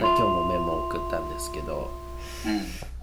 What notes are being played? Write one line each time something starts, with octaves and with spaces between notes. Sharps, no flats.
F4 E5 C6 F7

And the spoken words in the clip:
また今日もメモを送ったんですけど、うん。